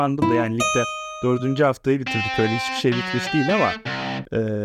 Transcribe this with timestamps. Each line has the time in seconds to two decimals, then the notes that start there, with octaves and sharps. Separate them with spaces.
0.22 E4
0.60 D#5
2.07 C4
2.93 F#3
3.27 G4
3.50 A3
3.87 C2